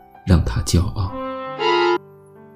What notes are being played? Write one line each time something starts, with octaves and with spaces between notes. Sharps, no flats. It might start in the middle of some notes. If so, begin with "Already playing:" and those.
C4
F4 G#4 A4 A#5 B5 F6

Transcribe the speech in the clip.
让她骄傲？